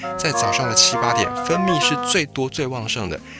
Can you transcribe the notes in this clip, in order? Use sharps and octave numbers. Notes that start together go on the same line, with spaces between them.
F#3 F5
A#3 F4 C#5
D#5
C#5
F#3 B4
A#3 F4 F5
B3 D#5
F5
F4 D#5
C#5
B3 B4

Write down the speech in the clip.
在早上的七八点分泌是最多最旺盛的，